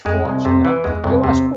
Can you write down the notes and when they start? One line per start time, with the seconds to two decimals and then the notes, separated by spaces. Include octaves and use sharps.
0.05 F2 G#3
0.25 C2
0.45 F2 C3
0.65 E3
0.84 E2 G#3
1.04 C2 F2
1.24 E2 C3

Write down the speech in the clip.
forte, né? Eu acho que é